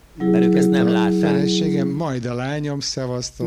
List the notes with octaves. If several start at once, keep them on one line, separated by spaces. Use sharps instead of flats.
F#3 E4 G#4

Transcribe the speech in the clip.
Jó, mert ők ezt nem a látták. Feleségem, majd a lányom, szevasztok.